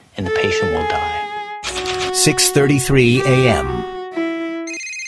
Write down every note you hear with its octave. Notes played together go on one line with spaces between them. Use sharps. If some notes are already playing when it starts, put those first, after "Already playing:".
A4
G#4
F#4
G4
F#4
E4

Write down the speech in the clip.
and the patient will die. 6:33 a.m.